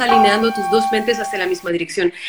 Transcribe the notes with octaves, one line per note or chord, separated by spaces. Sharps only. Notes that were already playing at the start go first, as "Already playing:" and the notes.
G5 C#6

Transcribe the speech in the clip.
alineando tus dos mentes hacia la misma dirección.